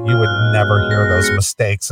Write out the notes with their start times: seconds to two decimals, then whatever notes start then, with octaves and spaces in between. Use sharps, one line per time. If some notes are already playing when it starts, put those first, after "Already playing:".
Already playing: C#4 F4
0.09 F6
0.25 B1 B2 G#3 F#6
0.91 A#6
1.24 C#7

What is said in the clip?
you would never hear those mistakes